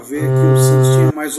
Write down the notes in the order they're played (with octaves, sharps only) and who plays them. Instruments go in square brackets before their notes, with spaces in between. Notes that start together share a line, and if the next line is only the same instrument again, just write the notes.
[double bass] C3